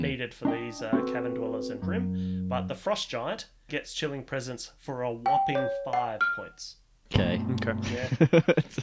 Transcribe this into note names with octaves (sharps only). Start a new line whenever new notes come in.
D4 D#5 G5
C4 F#4 A4 B4
F#2
G5
C#5
F#5
F6
G2 B2 A3 C4